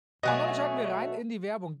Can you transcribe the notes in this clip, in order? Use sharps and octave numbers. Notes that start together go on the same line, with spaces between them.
B2 F#3 A3 D#5 G#5